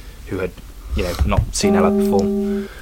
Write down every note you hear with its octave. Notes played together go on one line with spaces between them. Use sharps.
G#3 G4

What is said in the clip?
who had, you know, not seen Ella perform.